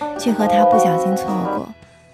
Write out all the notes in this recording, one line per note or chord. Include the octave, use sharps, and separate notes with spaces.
D4
G4
D#3
F3
B4
F#4
C4
G#5
D#3
G3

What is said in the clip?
却和他不小心错过。